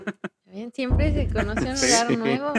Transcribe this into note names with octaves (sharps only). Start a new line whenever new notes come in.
G#1 E2 G#2